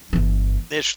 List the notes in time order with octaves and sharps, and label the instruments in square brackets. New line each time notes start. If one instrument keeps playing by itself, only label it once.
[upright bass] G1 E3